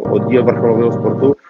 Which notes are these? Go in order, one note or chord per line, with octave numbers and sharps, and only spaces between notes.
A2 C3 D#3 F#3 G3 A#3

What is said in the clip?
oddíl vrcholového sportu,